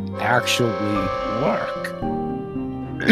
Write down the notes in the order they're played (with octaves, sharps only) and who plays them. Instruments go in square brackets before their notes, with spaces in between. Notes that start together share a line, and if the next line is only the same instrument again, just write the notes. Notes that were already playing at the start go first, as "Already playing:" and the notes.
[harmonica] C4 C#5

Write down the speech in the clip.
actually work?